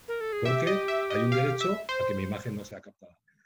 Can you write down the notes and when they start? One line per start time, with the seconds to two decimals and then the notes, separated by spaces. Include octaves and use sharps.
0.08 A#4
0.21 A4
0.33 G#4
0.45 G4 E5
0.67 D#5
0.88 E5
1.10 D#5
1.32 F5
1.61 E5
1.89 C5